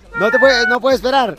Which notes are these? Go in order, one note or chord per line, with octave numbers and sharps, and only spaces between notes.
A#4
A5
F#5